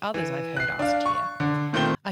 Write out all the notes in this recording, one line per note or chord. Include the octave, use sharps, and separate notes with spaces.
E3
F#6 C7
D4 F5
C#6
D3
A#2 D#3 A3 C4 G6 G7